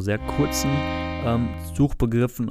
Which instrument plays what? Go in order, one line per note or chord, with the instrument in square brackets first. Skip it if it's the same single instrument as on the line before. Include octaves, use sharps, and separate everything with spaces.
[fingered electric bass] C2 [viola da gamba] C4 D#4
[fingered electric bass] E2 E3